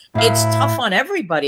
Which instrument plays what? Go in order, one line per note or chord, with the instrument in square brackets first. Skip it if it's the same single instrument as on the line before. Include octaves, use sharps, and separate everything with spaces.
[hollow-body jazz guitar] A2 F5 [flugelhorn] E4